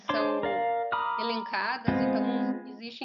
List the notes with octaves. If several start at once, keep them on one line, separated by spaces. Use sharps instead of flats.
D4 C5 C#5 C6 D6
A#4 D5 F5
A#5 B5 D6 D#6 F6
G#3 B3 C4 F4 C5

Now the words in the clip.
são elencadas, então existe